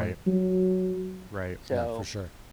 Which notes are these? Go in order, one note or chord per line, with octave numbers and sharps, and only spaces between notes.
F#3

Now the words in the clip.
point. Right. So yeah, for sure.